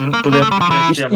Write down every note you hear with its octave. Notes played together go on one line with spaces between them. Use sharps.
A#3
A#3
A3
G3
F3
E3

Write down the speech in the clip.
podemos ir por esse Isto- tema.